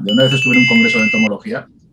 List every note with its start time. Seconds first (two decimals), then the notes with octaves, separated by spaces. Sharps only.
0.09 F#7
0.20 F#7
0.31 E7
0.42 E7
0.54 C7
0.76 C7
0.99 E7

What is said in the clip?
De una vez estuve en un congreso de entomología